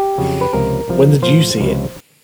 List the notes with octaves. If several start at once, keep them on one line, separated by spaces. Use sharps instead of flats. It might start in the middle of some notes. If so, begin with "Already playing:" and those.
Already playing: G4
F2 C#3 F#3
B4
C#2 C3 F3 A#4
C2 C3 F3
A2 F3 C5
C#2 C3 F3